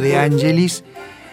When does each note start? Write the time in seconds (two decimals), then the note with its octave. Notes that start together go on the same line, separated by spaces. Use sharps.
0.09 F3 G4
0.20 A#4
0.31 A#4
0.41 C5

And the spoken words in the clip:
de Angelis,